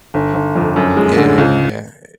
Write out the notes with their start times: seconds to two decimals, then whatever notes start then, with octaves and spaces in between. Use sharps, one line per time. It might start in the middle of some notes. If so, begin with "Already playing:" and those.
0.14 G1
0.34 G1
0.56 F2
0.76 F#2
0.97 G#3
1.17 D3
1.38 C#2